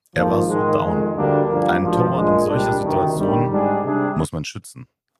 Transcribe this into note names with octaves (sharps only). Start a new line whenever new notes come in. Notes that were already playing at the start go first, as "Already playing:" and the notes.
G#1 G#2 F3 A#3
G#2 D#3 G#3
F2 D#3 G#3
D2 D3 G3 A#3 D4
G2 F3 A#3
G#1 G2 F3
A#1 A#2 G#3
C2 A#2 G3 D4
D2 C3 D#3
G1 G2 D#3 G3
G#2 G3 D4 G#4
C3 G3 D4 G#4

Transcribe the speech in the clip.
Er war so down. Einen Torwart in solcher Situation muss man schützen.